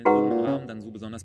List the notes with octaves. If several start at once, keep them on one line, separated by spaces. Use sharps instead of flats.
G#2 F#4 B4 F#5 A#5 C#6
A#2
C#3